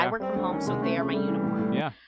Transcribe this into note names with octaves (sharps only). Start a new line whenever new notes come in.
G3 C4
D2 C4
D#3 C#4
C3 G#3
A3 C#4
C#3 A3
G3 A3
E3
A2
A2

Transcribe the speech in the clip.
I work from home, so they are my uniform. yeah.